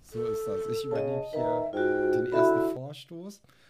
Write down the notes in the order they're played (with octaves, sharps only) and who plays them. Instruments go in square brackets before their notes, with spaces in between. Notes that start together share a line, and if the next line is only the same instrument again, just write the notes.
[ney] A4
[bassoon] C#3 [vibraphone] D#5 A5
[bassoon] D#3 [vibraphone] B4 A#5 [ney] E5
[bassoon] G#2 [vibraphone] F4 F#4 [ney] G5
[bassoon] D3 [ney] E4 [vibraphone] F#4 E5 B5